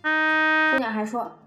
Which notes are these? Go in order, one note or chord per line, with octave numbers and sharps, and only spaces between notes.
D#4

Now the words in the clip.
姑娘还说，